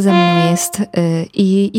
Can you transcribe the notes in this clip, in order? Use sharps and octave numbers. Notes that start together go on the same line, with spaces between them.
F4